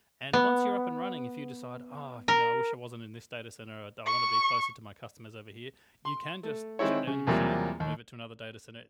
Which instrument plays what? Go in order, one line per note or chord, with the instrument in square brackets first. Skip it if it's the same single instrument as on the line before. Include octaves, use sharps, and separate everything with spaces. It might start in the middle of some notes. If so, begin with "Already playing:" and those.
[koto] B3
A#4
[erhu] C#6
[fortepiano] C6
A3
D#3 G#3 C4 E4 C#5
C#3
E2 C3 F#3 G3 A#3 F4
D#2